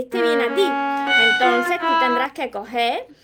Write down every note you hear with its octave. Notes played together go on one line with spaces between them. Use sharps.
A#3
C#4
F#5
F4
E4